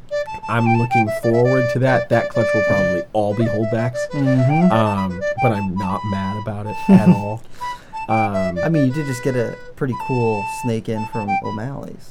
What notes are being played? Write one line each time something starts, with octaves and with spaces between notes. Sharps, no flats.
D5
A5
A5
A5
G5
A5
G5
E5
D5
E5
D5
B4
D5
D5
D5
B4
E5
D5
E5
E5
D5
B4
D5
E5
G5
E5
D5
A5
B5
B4
D5
G5
A5
B5
A5
B5
A5
B5
A5
G5
E5
D5
D5
B4
B5
A5
A5
A5
G5
B5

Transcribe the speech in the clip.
I'm looking forward to that. That clutch will probably all be holdbacks, Mhm. um, but I'm not mad about it at all. Um, I mean, you did just get a pretty cool snake in from O'Malley's.